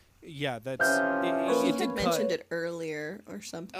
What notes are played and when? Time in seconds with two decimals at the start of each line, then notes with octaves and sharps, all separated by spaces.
0.80 C3 E3 F3 C#4 F6 G6
1.48 A#3 B4 C#5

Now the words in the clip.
Yeah, that's it. it He it had mentioned cut, it earlier or something.